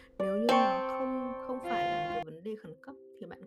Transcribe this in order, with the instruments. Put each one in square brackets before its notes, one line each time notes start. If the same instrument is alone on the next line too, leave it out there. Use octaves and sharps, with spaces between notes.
[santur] D5
[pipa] C4 [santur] G5 A5 C#6
[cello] F4